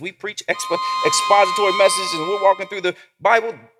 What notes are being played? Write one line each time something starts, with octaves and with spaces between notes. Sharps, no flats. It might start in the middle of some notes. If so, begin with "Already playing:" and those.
C6 D#6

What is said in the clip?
we preach expo- expository messages and we're walking through the Bible